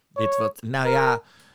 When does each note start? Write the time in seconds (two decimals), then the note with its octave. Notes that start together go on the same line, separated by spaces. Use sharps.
0.17 C#5
0.85 A#4